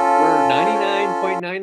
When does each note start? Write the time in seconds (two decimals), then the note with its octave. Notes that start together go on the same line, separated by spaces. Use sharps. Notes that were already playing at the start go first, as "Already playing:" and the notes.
Already playing: C#4 F4 A4
0.56 C#5
0.65 C5
0.74 C#5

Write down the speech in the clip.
we're 99.99